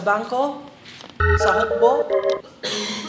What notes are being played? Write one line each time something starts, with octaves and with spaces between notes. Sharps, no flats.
E2 G#4 A5 E6 F#6 A#6
A4 D#5 G#5 E6 F#6
A#4 D5
G4 C#5 D#5 C6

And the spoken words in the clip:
bangko? Sa hukbo?